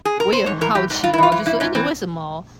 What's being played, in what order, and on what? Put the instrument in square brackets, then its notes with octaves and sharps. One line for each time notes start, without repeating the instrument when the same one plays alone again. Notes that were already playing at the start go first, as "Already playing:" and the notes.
[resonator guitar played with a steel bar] G#4
A#4
C5
G#2 C#5
E3 A#4
E3 G4
G#2
G2 F4
E4
E3 F4
E3 F4
G2 E4
G#2 C#4
E3 C4